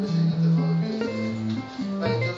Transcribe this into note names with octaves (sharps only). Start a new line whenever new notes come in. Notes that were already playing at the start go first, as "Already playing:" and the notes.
Already playing: G3
E3
E3
C4
A3
A#4
A2 C5
A2
C4
G3
A#2 A#4
C5